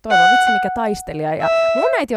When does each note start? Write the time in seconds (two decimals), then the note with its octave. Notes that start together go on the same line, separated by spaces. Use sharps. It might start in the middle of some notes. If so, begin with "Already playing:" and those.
0.10 F#5
1.41 E5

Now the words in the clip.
toivoa. Vitsi mikä taistelija. Ja mun äiti